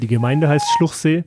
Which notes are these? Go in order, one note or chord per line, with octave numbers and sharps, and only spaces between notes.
G#5
G#5
A#5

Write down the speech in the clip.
Die Gemeinde heißt Schluchsee.